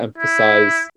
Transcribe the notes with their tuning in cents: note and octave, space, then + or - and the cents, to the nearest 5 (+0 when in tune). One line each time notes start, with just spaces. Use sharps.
E4 +0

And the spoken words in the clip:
emphasize